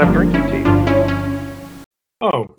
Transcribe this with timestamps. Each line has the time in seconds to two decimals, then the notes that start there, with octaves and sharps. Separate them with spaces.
0.02 G1 G2 D3 F3 A#3 D4
0.34 C#4 E4
0.65 G1 G2 D3 F3 D4 F4
0.87 C#4 E4
1.08 C#4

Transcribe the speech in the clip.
I'm drinking tea. Oh,